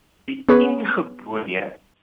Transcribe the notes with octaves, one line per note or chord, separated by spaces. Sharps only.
B3 C#4 G#4 B4 C#5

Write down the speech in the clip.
die 10 gebooie